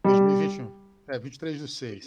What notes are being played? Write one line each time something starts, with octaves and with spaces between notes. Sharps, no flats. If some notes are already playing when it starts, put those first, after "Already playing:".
G3